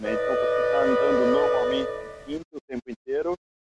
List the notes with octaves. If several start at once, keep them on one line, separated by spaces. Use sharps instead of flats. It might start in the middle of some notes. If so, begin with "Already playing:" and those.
A2 B4 D5 D#5